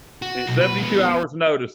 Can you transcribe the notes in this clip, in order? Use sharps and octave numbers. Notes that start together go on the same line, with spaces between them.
F#4
B1
B4
G#3 B3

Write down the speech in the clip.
And- and 72 hours notice.